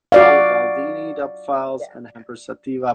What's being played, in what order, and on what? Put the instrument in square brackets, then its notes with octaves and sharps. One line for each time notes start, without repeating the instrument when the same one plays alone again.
[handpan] F#4 D5 F5